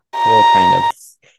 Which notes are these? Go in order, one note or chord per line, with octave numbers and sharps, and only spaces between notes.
A#5